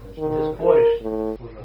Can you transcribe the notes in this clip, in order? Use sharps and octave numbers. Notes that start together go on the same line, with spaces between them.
D#3
A#4
A2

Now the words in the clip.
Ты споришь. Уже.